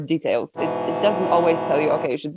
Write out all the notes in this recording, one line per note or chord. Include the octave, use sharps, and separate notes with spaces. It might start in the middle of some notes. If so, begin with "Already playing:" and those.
G#2 B2 E3